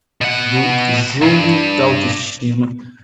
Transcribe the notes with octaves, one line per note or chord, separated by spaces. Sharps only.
B2 F#5
G2